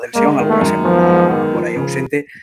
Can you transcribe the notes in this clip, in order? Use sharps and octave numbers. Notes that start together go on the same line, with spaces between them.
G#3 A#3
D#3
A3
F#2
F3 B3
G#3
D#3
F3
C#3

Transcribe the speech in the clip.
de lesión, alguna semana por ahí ausente,